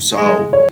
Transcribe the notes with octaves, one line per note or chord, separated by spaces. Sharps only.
G#3
C#5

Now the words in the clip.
So